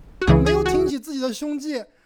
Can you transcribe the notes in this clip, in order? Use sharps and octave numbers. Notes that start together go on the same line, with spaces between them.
F#4
C#2 C#3 E3 G#4
G#4
F#4